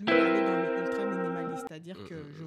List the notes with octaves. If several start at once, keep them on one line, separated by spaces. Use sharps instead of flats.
C4 E4 A#4 B4